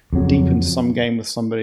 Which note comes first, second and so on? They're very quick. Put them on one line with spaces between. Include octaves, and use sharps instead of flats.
F2 F#3 C#3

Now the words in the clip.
deep into some game with somebody.